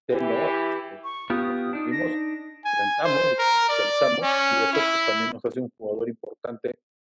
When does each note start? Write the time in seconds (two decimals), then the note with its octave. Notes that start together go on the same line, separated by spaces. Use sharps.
0.11 E3 E4 G4
1.04 C#6
1.30 B3 F4 G4 D#6
1.73 D4 D#4
1.91 A#6
2.65 G#5
3.04 C5
3.39 A#4
3.69 D5
4.23 C#4
4.73 E4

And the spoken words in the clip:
¿no? Este, los construimos rentamos, los comercializamos y eso pues también nos hace un jugador importante